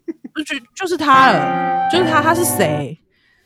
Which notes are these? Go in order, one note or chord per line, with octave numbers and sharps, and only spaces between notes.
F3 C4 C#4 G5
G#2 B2 D4 F4
F#4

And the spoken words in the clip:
就就是他了，就是他，他是谁？